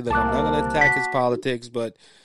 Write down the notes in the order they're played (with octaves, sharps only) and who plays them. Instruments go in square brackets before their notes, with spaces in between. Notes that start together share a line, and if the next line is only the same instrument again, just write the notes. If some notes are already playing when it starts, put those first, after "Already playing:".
[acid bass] C2 [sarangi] A#3 [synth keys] A5 D6 F#6
[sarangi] F#4 [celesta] B6